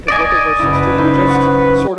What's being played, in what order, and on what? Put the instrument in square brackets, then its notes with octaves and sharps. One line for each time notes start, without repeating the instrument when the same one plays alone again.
[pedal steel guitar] D5 D#5 G#5
[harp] F#1 E4
[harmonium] B4
[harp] D#4 E4 C5
F#5 C#6